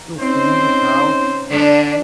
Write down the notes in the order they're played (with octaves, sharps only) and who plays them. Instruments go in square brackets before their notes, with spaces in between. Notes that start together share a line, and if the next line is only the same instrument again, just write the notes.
[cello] C4 [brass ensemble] C#4 D#4 C5
[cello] D4